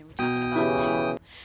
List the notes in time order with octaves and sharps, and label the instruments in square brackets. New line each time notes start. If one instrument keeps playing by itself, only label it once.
[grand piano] B2 [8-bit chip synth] G5 D#6
[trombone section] C#3 E3 [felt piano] E4 G4